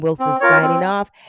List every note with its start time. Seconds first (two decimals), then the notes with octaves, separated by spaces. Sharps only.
0.20 C4
0.41 F4 A#4 C#5
0.62 C4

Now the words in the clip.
Wilson signing off